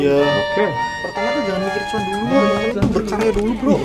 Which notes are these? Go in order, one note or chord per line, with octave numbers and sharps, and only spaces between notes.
D5 A#5
A#5
D5 F5
G#5
C#5 D#5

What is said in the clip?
Iya. oke. Pertama tuh jangan mikir cuan dulu Jangan yang mikir penting tuh berkarya dulu bro.